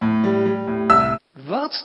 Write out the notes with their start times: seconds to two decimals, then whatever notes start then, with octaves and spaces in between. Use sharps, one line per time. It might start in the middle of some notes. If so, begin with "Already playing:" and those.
0.01 A2
0.24 G3
0.45 G3
0.67 A2
0.90 C2 E5 E6